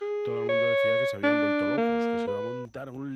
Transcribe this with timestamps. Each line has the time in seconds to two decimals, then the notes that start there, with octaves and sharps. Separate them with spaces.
0.01 G#4
0.49 C#5
1.23 D4
1.77 A#3
2.27 B4